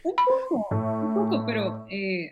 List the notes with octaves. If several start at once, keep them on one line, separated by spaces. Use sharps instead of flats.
B5
A2 A3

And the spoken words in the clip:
Un poco, un poco, pero eh,